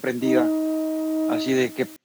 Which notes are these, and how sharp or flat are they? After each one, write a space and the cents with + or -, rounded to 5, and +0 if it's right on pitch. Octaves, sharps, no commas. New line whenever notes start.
D#4 +20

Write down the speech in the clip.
prendida. Así de qué